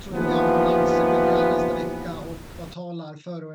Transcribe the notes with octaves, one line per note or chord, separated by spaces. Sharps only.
D#2 E3 F3 B3